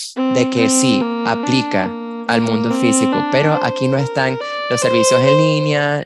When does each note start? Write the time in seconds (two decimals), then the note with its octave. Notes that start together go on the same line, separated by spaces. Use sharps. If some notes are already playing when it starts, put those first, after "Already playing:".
0.16 C4
0.59 C4
1.01 A#3
1.43 D4
1.86 A#3
2.28 A#3
2.70 C4
3.13 D4
3.55 C5
3.98 A#4
4.40 D5
4.82 C5
5.25 C5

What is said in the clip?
de que sí, aplica al mundo físico, pero aquí no están los servicios en línea,